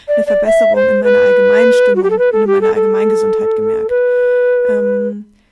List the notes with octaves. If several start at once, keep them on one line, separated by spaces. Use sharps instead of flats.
D5
D5
E5
C5
B4
F#4
G4
A4
B4
A4
G4
A4
A4
B4